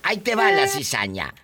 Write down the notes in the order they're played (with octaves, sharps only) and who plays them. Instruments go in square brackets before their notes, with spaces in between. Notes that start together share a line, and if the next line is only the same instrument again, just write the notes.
[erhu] G4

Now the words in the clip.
Ahí te va la cizaña.